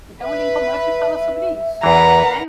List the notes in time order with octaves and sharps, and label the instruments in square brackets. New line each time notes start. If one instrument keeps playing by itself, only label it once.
[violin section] B4 [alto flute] E5
[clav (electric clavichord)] E2 E3 [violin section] A#4 B4 F#5 [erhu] A#5